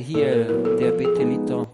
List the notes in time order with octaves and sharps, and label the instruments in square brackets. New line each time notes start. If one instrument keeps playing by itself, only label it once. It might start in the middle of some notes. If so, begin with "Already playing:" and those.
[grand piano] A#2 [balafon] A4
[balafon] A#4
[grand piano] F#3 B3 E4 [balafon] A#4
[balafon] A4
[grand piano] F3 [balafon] A4
[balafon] G#4
[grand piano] G#3 B3 D#4 G#4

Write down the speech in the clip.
Hiel, der Betheliter,